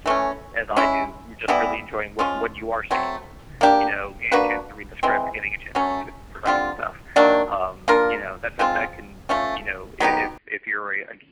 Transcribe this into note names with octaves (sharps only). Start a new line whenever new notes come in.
E3 A3 C#4
G#3 C#4 E4
E3 G3 B3 E4
F3 G#3 C#4 F4
F#3 A3 C4
A#3 D4 G4
A#3 D4 F#4 B4
E3 G#3 C4
F#3 A3 C#4
D3 G3 C4 F4
D#3 F#3 A#3 D4
A#3 D4 F4 A#4
F3 G#3 C4 F4
F3 A3 C#4
F#3 B3 D#4 G4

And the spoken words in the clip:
just as I do, just really enjoying what what you are seeing. You know, getting a chance to read the script, getting a chance to see the production stuff. Um, you know that that that can you know if if you're a,